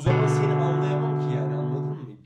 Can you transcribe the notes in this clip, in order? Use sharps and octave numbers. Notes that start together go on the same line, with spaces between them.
B2 D3